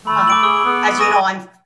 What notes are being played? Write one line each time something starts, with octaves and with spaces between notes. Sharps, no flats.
A3 B5
D6 D7 F#7
G#4 C#6 E6
B3
G#4 C#6 A#6 D#7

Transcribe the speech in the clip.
Uh, as you know i'm